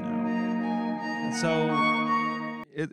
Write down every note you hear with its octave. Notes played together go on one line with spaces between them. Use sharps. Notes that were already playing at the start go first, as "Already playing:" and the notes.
Already playing: F#3 A#3 D#4
A#5
G#5
D#3 A#3 D#4 A#5
F#5
C#6
A#5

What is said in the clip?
now. And so it,